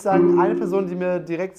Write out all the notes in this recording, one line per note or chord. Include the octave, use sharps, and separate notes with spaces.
F3 C#4 F4 F#4